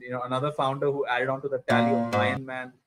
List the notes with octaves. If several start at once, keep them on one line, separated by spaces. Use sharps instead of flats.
A#2
G#2